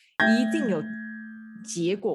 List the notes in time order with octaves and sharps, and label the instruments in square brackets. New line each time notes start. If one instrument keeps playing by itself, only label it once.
[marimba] A3 E5 G5 [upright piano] G6 G#6 A#6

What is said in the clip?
一定有结果。